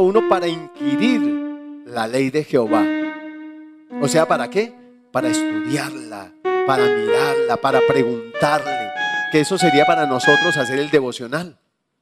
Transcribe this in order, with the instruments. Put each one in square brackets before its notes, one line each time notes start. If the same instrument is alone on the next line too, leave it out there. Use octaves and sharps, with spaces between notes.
[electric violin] F4
D4
D#4
B3
D#4
F#4
G#4
A#4
A#4
D5
F#5
G#5
F#5
G#5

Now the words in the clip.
uno, para inquirir la ley de Jehová. O sea, ¿para qué? Para estudiarla, para mirarla, para preguntarle. Que eso sería para nosotros hacer el devocional,